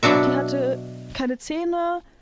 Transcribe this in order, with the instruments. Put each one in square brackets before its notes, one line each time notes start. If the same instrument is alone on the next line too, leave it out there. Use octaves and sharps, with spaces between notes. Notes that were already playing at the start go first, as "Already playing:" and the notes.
[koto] B2 F#3 D4 F#4 E5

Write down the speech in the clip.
die hatte keine Zähne,